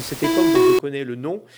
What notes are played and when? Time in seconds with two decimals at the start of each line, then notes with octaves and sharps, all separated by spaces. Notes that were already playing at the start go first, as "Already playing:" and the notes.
0.24 E4
0.55 F#4